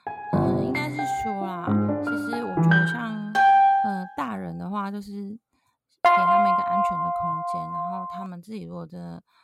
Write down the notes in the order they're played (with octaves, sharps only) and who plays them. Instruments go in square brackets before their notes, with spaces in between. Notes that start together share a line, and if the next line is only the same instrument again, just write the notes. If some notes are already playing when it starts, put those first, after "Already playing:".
[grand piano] G#5
G1
C3
C7
G5
F4
G#2
D4
F6
G#5
E3
G6
[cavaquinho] G5 G#5
[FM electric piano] F5 C6